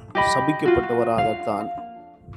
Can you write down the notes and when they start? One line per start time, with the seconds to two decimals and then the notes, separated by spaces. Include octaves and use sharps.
0.15 G4 D#5 B5
0.65 F4 F#4
1.18 F5